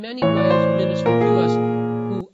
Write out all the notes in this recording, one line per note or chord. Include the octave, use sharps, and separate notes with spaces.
A2 E3 C#5
D5
C5
A#2 A#4
G#4